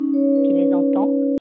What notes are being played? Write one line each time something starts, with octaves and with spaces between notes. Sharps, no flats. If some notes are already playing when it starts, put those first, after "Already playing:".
Already playing: C#4 D#4
C#5
B4